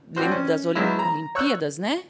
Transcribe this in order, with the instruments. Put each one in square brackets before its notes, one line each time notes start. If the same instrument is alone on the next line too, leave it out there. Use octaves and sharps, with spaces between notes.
[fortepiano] C4 D4 F#4 C5
C#4
F3 F#3 G#3 B3 E4
A#5
C#5 C#6 E6 F#6